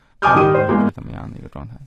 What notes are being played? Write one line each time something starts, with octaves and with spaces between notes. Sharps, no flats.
G#5 A5 D6 D#6 F6 G6
D#3 G3 D#6 D#7
C5
E2 G#3 A#3